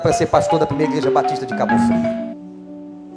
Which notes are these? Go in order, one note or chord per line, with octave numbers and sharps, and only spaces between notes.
F5
D5
G#5
C#4
C4
G4
F#5
G#3
A#3
E5
E5